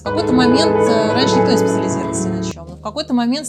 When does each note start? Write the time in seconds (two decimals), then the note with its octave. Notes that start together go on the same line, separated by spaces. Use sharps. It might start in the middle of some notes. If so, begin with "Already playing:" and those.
0.06 G#2 B4
0.17 A4
0.28 E3 A4
0.40 B4
0.51 G#3 G#4
0.64 A4
0.75 D#4 B4
0.87 C#5
0.98 A2
1.10 B4
1.21 F#3 A4
1.33 G#4
1.45 C#4 A4
1.68 E4
1.90 A2
2.14 F#3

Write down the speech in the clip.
В какой-то момент, а, раньше никто не специализировался ни на чем, но в какой-то момент